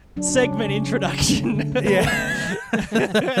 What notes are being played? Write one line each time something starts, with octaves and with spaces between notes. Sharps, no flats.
F#3 D4
D4
C#3
C#4
C#3
C#3
F#3
C#3
D3
A3
D3
D3 C#4
B3 B4
A3